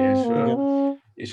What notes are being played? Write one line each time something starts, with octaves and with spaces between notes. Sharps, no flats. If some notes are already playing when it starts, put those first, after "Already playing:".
Already playing: C4
A#3
C#4